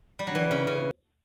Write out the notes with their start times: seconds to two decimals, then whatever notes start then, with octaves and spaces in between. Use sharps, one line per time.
0.19 G3
0.27 F#3
0.35 E3
0.51 C#3
0.67 C#3